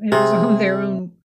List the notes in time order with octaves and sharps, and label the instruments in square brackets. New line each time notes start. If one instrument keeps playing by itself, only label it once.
[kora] C3 [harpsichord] G#4